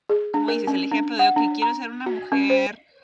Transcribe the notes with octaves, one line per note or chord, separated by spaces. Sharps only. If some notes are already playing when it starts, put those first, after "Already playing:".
G#4
D4
A#4
C#4
D4
F#5
D4
A#5
F#4
C#4
C5